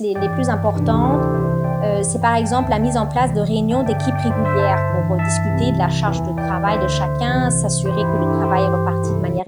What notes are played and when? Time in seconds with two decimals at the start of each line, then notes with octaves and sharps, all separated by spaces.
0.15 G2 E3 D5 G5
0.75 D2 C3 E3 D4 G4
0.90 E4 A4
1.04 G4 C5
1.19 A4 D5
1.34 C2 C3 E3 C5 E5
1.64 D5 G5
1.93 G2 E3
2.33 A5
2.43 G5
2.53 D2 D3 E5 A5
2.82 D5 G5
3.12 C2 C3 E3
3.71 G2 D3 E5 A5
3.86 D5 G5
4.00 D5 G5
4.15 D5 G5
4.30 G2 D3 C5 E5
4.45 C5 E5
4.59 E5 A5
4.89 G2 E3
5.19 E5 A5
5.49 C2 C3 E3
6.07 E2 E3
6.38 D5 G5
6.67 D2 D3 C5 E5
7.26 C2 C3 E3
7.85 G2 E3 G4 C5
8.00 E4
8.15 D4 G4
8.30 E4 A4
8.44 G2 E3 G4 C5
9.03 C2 C3 E3 E4 A4